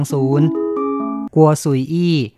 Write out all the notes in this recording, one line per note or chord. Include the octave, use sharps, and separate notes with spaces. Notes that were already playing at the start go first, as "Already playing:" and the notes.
C#4
E4
G#4
C#4 D6
A3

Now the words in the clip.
2020 กัวสุยอี้